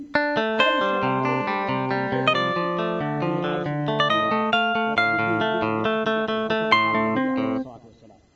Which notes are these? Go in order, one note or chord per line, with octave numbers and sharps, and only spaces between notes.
D4
A3
D4 C5
G3
C3
D4
G3
C3
G3
C3
D#5
F3 D5
F3
A3
D3
F3
D3
D3
A3
D5
A2 D#5
A3
A3 F5
A3
A2 F5
A2
A3
A2
A3
A3
A3
A3
A2 C6
A3
C4
A2